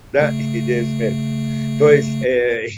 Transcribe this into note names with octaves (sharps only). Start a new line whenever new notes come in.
C#3 A3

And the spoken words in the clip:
Да? Идея смерти. То есть э,